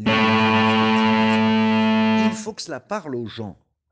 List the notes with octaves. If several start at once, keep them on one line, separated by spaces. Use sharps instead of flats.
A3 C#5